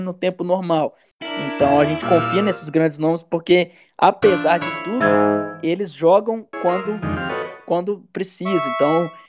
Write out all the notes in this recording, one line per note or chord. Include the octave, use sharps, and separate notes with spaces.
D4 E4 A#4
E2
A#2 G3 F5 E6
F3 A3 D4
E4 C#5
G#2 E3 E5 E6 G#6
E4 G#4 C#5
A#4 E5 C6 D#6 F6
F3
F2 D3 D#3 F3 G#3 D#4
F3 C4 G4 F5
F#4 A4 B4 C#5 D#5
E5 C#6